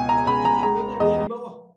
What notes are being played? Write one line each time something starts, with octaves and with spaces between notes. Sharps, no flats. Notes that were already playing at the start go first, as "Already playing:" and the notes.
Already playing: C#2 B2 G#5
A#5
C#2 B5
A#5
G#3 A#5
E2 D#5